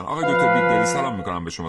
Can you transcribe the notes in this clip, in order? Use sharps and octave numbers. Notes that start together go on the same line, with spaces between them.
F3 B4 F5